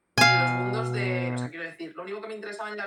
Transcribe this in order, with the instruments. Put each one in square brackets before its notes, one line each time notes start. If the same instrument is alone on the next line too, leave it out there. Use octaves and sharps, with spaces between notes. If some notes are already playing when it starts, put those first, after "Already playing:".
[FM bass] B2 [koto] F5 G#5